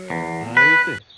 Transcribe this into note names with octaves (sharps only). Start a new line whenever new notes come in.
E2
B4